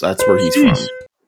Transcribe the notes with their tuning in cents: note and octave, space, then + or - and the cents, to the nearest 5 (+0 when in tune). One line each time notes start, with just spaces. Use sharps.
C5 -45